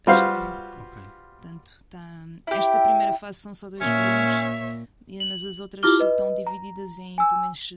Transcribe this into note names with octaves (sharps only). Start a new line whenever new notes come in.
G3 F4 F#4 B4 C5 F5
E4 G4
A#2 C#4 C#5 E5
F#7
E4 F4 G4 D6 F6 G7
B4 D#5
A#5
G#5 E6